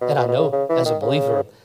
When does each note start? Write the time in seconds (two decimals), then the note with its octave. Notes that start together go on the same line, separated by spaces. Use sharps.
0.01 B2
0.18 B2
0.28 B2
0.35 C#3
0.52 C#3
0.69 E3
0.85 D#3
1.02 C#3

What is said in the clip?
And I know as a believer,